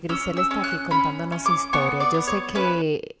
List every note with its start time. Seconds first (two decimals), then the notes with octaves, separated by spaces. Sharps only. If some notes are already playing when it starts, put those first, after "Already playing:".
0.09 C#4 E6
0.37 E6
0.51 C#4
0.64 F#6
0.91 C#4 B5
1.32 C#4
1.46 D6
1.73 B3 C#6
2.00 D5
2.14 B3
2.27 C#5
2.55 C#4 B4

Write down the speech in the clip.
Grisel está aquí contándonos su historia. Yo sé que